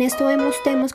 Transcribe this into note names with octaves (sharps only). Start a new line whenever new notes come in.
D#5
B4
D#5